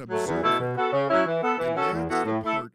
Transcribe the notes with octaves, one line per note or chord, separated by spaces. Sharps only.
F#3 A3
E2
B2 A3 E4 A4
B2
B3 F#4 A4
C#3
F#3 C#4 E4
E3
B3 A4
E3
C#4 F#4 A4
E2
E3 B3 F#4 A4
A2
A3 E4 A4